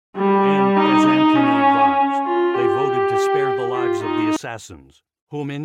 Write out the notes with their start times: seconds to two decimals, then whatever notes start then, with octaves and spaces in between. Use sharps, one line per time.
0.16 G3
0.76 D#4
1.06 D#4
1.35 C#4
2.25 F4
2.54 G4
3.73 F4
4.03 D#4